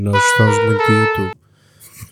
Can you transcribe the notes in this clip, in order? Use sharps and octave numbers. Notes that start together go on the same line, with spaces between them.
B4
A#4
A4